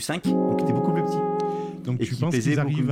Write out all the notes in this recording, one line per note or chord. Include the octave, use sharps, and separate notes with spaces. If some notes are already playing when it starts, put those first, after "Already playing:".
F#3 C4 D#4 G#4
E3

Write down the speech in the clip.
5, donc qui était beaucoup plus petit. Donc Et tu penses qu'ils arrivent, beaucoup.